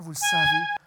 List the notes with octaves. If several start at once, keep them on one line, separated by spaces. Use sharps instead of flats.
G#5